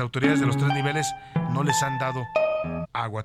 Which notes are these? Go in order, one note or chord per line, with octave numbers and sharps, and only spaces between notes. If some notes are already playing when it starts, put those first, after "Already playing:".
C#4
C#3
G5
E3
A5
D#5
E2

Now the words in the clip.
autoridades de los tres niveles no les han dado agua.